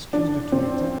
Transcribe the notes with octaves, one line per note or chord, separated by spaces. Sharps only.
D4
C4